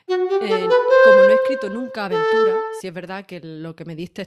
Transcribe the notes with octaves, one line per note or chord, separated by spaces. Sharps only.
F#4
G4
A4
B4
C5
A4